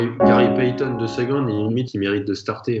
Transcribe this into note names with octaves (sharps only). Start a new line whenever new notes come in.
G#3 C#4 F#4 C#5